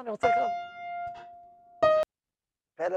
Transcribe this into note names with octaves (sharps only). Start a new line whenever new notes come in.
F5
D#5